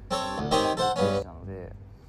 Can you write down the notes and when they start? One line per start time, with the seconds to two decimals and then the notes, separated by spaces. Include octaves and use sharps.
0.11 C4 A4 C#5
0.38 D2
0.51 D#3 C4 G4 C5 C#5 D#5
0.77 A4 C5 F#5
0.96 G2 B3 C#4